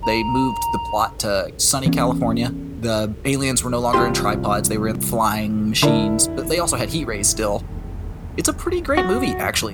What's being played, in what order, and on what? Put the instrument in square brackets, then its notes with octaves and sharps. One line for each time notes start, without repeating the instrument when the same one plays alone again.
[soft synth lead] A#5
[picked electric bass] E3 B3 C#4
[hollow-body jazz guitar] C2 A#2 F4 G4 C6
[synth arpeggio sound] D3 [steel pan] D4 A#4 [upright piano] E4
[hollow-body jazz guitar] F#4